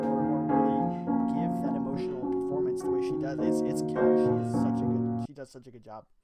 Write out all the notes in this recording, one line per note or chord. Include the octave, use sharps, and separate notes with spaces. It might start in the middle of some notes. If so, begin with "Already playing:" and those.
Already playing: D#3 A#3 C#4 G#4 C5
D#3
A#3 C#4 G#4 C5
F3
A#3 C#4
F3
A#3 C#4
F#3
C#4 F#4
F#3
C#4 F#4
D#3
A#3 D#4 F#4 C5
D#3
A#3 D#4 F#4 C5
A#2
F#3 A#3 C#4 F#4
A#2